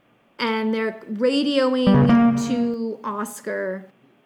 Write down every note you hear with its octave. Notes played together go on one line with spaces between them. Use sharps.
G3
C#3
G2
A#3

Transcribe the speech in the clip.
and they're radioing to Oscar.